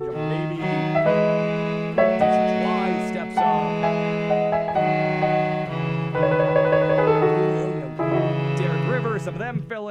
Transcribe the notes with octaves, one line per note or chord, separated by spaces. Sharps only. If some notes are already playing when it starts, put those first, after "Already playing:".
Already playing: F#4 A4
D#3
D#3 F#3
E5
E3 G#3 B4 D#5
F#3 A3 C#5 E5
D#5 F#5
E3 G#3 F#5 A5
E5 G#5
D#5 F#5
E5 G#5
G#5
D#3 F#3 D#5 F#5
D#5 F#5
C#3 E3
D#3 B4
C#5
B4
C#5
B4
C#5
B4
C#5
B4
C#5
G#4 B4
A4
G#4
F#4 A4
C#3 E3 E4 G#4
E4
D#4 F#4